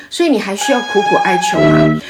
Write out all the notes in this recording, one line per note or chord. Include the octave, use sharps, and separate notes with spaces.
G#5
D#2 E5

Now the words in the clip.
所以你还需要苦苦哀求吗？